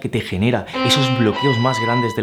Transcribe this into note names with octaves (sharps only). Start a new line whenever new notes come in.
C4
B5